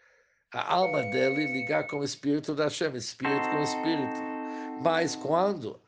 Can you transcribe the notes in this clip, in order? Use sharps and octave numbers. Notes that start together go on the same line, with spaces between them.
B4 F5 C#7
C4 D#4 F#4 A4 C5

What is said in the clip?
A alma dele ligar com o espírito da Hashem, espírito com espírito. Mas quando,